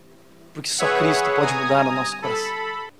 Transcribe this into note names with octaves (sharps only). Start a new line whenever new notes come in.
G#4 B4 C#5 E5 F#5
G#5 A#5 D#6
A4 B5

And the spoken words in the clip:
porque só Cristo pode mudar o nosso coração,